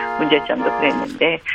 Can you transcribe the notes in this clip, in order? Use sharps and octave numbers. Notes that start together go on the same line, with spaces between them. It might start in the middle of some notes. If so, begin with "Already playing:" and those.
Already playing: A#3 F4 G#4 F5
A#3 F4 G#4 D5